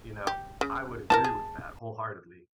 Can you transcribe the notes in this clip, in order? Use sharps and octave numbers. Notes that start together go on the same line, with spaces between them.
G4
C#3
E3 F#4 A#4 A5
G#4